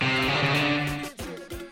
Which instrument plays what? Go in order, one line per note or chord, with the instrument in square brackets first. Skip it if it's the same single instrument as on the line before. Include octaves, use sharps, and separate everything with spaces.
[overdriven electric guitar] C3
C#3
D3
C#3
D3